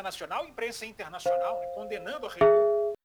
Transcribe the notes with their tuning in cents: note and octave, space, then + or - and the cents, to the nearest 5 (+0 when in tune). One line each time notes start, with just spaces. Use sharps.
C5 +15 F5 +0
G#4 +0 E5 +20